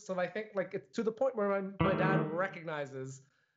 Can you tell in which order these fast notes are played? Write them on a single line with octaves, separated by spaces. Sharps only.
E3 G3 A3 D#3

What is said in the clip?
So I think like it's to the point where my my dad recognizes